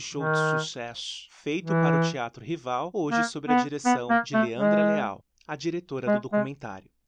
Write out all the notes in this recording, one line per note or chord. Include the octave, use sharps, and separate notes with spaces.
D#3
E3
A#3
B3
B3
A#3
A3
G#3
G#3
G#3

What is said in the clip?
show de sucesso, feito para o Teatro Rival, hoje sob a direção de Leandra Leal, a diretora do documentário.